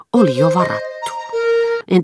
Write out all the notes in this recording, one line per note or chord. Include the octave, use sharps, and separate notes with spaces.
C5
C5
D#5
A#5
A#5
A#4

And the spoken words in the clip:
oli jo varattu. En